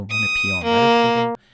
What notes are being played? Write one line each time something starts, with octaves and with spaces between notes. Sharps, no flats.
D#6
A#3